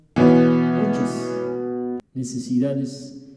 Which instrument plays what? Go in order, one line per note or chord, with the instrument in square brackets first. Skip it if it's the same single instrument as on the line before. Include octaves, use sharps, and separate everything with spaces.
[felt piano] B2 [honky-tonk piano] E3 B3 C#4